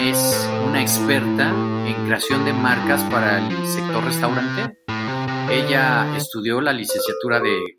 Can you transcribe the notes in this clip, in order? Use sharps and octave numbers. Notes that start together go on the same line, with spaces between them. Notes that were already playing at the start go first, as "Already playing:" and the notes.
Already playing: C3
C5
C5
A2 B4
A4
F4
E4
E4
G4
A4
A2 G4
F4
G2
E4
A2
F3
E3 B4
C3
A2
C3
C3
D3 C5
C5
B4
A4
A4
G4
A4